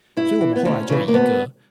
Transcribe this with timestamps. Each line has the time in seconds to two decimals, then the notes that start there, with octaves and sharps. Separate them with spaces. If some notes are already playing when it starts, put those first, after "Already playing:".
0.17 G2 E4
0.41 E3
0.56 B3
0.65 D2 C#4
0.89 C#3 E3
1.08 A#3
1.14 D2 B3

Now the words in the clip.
所以，我们后来就以一个